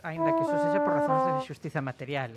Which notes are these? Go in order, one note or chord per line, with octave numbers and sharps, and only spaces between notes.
E4
D4
C4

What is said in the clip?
aínda que iso sexa por razóns de xustiza material.